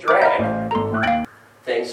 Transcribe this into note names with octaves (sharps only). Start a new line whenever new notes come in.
C5 D6
A#5 B5 F6 G6
A1 C5 F5
G#1 A4 A#5 C6
A2 E5 F#6
D#2 F5 G5 D7 F#7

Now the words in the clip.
drag things.